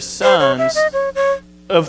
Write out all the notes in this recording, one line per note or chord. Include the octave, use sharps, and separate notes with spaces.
C5
C#5
E5
D#5
C#5
C#5